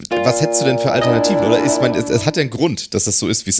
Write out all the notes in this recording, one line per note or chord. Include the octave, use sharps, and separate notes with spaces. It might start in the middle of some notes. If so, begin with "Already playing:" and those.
A#2 F4
D4 E4 D#5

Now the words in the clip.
was hättest du denn für Alternativen? Oder ist man, es, es hat ja einen Grund, dass das so ist, wie es